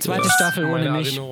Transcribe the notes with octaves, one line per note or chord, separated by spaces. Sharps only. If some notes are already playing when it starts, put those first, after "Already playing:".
D6
F#5
G6